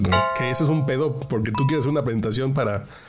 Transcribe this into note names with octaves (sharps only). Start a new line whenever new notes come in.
C5 E5 G#5 C6 F6 B6
B5